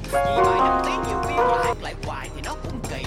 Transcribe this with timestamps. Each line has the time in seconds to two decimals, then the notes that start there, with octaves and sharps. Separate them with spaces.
0.13 C#5 F5 G#5
0.36 A#3 F4 F#4 C6
0.59 C4 D#5
1.37 A#3 A#4 B4